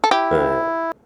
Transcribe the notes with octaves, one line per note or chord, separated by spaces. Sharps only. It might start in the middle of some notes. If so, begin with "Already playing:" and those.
A4
E4 G4